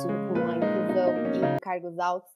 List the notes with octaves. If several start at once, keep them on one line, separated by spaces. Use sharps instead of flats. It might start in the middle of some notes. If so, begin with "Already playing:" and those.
Already playing: C#3 C#5
G#3
A#2 B4
G#3 D#4
B2 D#4
D#4
A#3
C#4
C#3 D#4